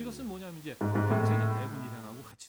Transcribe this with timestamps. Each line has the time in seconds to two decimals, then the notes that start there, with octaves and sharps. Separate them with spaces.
0.81 G#2
0.95 G#2
1.10 A2